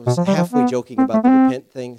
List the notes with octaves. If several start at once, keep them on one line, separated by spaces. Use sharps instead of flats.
B2
F3
G3
F3
B3
C4
A3
B3
C4